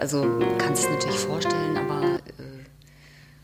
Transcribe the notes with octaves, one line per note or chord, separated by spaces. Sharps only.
A#2
F#3
F#4
C5
G2
F4
G4
F3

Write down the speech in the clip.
Also kann sich natürlich vorstellen, aber äh